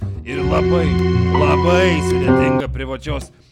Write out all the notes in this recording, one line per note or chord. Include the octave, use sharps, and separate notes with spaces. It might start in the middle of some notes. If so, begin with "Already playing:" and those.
F2 F#4 C6
B5
C3